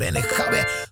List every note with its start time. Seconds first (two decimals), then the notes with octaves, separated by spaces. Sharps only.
0.16 F5
0.24 A4
0.31 C5
0.39 D5
0.47 F5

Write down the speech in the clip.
En ik ga weg.